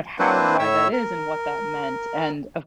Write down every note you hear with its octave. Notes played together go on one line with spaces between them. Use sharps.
A#3 C4 D4 E4 B4 C5
A2 C#5 E5 E6
A#4